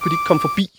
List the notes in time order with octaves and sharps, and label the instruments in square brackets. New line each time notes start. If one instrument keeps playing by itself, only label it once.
[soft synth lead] D6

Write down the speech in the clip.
kunne de ikke komme forbi.